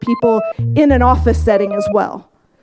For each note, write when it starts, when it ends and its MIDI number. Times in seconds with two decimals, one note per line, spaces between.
0.07 0.19 84
0.23 0.51 76
0.59 0.78 46
0.90 1.47 39
1.49 1.67 74
1.71 1.92 75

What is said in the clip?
people in an office setting as well.